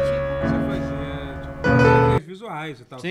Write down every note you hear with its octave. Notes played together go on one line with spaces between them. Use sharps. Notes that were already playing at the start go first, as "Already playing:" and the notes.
Already playing: C#2 C#5
D#2 C#3 E3
E1 D#2 C#3 B4
B4
A4